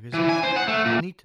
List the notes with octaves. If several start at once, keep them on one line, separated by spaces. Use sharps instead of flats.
E3
G#5
C5
F#5
A3
A#2